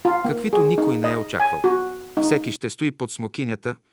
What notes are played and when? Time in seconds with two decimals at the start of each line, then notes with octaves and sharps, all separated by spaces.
0.05 F4
0.25 A#3
0.53 G#4
0.78 D#4
1.04 D#5
1.40 G#5
1.64 F#4
2.17 D#4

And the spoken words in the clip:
каквито никой не е очаквал. Всеки ще стои под смокинята